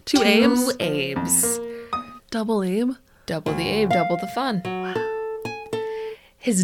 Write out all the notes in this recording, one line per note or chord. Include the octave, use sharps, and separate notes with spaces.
G4
B3
F3
F2
A#3
D#6
D2
F5
F#3
A4
G#5
A4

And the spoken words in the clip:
Two, Two Abes? Abes. Double aim? Double the Abe, double the fun. Wow. His